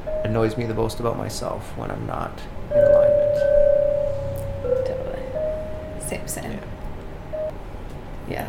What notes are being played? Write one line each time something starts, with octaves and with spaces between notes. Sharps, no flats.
D#5
D5
C#5
D5
C#5
D5
C#5
B4
C5
D#5
D#5